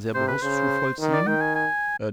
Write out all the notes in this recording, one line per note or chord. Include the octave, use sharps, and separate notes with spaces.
C3 C5
B4
C#3 C5
D#3
D5
D#3 G5
G#5
G#5